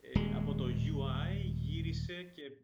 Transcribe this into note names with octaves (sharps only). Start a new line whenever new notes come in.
D#1 G#3